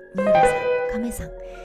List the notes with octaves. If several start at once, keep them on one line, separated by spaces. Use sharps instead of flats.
C5
D#5
G5
B4